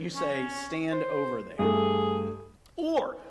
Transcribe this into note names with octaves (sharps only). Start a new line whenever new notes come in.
C#4
C5
G2 A3 G#4